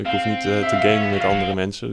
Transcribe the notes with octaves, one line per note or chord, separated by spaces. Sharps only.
C4 F5
E5
F5
E5
C#4
B3
F#3
F3 F5
F#3
C4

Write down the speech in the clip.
Ik hoef niet eh, te gamen met andere mensen.